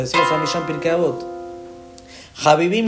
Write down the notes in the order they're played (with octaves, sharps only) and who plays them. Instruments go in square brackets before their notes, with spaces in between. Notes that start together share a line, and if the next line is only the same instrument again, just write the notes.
[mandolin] B3 C4 D#4 F4